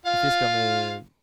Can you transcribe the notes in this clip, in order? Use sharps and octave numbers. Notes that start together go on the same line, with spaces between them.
F4 F5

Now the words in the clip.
Vi fisker med,